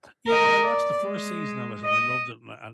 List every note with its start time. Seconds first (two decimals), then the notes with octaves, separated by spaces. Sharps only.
0.27 A#4 D#5
0.63 D5
1.02 G#3
1.84 D#5